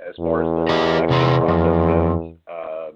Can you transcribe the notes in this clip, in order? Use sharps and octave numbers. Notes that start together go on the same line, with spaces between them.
E2
G4 D#5 A#5
C3 B3 A#5
F2